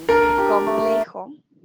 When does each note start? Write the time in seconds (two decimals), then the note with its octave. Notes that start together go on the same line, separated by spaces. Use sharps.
0.09 D4 A#4
0.38 G4
0.67 A3